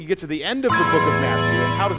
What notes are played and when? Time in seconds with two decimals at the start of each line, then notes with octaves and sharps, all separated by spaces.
0.70 E2 A2 D5 B5 C6 E6 G#6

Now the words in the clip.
you get to the end of the book of Matthew, and how does